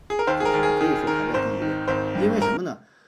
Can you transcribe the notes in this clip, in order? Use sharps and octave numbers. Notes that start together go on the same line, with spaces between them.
G#4
A#4
D#2 C5
G#4
A#4
D#2
G#4
D#3 G#4
D#3 A#4
G#1 C5
D#3
G#1 C5
G2
A#4